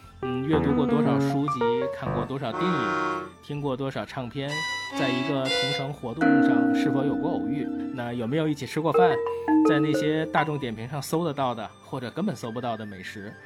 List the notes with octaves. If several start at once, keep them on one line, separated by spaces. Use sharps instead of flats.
G4
E2
B3
A#3
C#3
F5
D6
A#4
C#5
G1
D#3 F#3 F4
B5
C#4 E4
B4 F5
B3 C#4 D#4 A#4 F5 F#6
A#4
F4
B5
D#4
A4
C5
B5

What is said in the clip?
嗯，阅读过多少书籍，看过多少电影，听过多少唱片，在一个同城活动上是否有过偶遇？那有没有一起吃过饭？在那些大众点评上搜得到的，或者根本搜不到的美食？